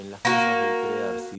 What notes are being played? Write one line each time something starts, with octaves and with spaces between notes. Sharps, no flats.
A#3 F#4